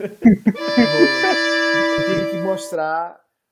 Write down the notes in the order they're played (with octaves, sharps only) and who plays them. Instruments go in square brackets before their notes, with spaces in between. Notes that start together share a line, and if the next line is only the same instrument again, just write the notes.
[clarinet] E4 [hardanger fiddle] D5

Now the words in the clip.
Rolo. Eu tive que mostrar